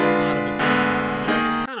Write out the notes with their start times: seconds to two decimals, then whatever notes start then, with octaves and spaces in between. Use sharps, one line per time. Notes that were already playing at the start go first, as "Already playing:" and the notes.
Already playing: D3 G#3 D4 F4 B4
0.59 D2 D3 G#3 B3
1.28 D#3 A#3 D#4 G#4 D#5